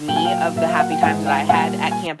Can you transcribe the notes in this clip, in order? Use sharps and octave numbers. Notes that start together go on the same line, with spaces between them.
A#2 F#3 G5
G#5
F5 G5
A#2 F#3 E5
F5
F#5
G5
G#2 E3 G#3 F#5 G#5
F5 G5
A#2 G3 F#5 G#5
G#5